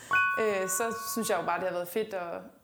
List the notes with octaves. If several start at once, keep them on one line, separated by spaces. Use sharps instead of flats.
C#6 F#6 D#7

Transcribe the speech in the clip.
øh, så synes jeg jo bare, det har været fedt at